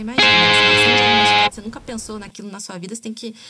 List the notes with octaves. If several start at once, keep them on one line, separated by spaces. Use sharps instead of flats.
G#4 C5